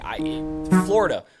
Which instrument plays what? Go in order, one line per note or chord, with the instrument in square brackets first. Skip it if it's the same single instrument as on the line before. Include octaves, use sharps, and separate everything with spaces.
[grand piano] D#3
[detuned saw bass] F#3